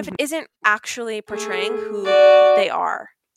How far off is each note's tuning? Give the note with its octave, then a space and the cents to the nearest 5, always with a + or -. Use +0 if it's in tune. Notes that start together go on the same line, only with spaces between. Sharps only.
A3 +0 G#4 +0
F#4 +0 D5 +0